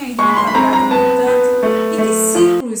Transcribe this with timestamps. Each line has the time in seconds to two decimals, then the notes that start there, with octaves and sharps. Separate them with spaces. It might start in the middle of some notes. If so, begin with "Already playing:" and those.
0.19 G#3 C#6
0.28 B5
0.36 C6
0.47 B5
0.54 C4 A#5
0.73 A#5
0.91 B3 A5
1.26 B3
1.63 A3
1.98 A3
2.35 F3